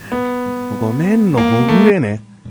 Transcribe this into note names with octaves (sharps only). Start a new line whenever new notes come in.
B3
A#3
A3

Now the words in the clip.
この麺のほぐれね。